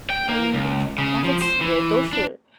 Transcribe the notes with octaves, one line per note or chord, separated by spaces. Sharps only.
G5
A#3
C#2
C#3
F3
C5
E3
D4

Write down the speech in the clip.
为利益点出发，但是企业都是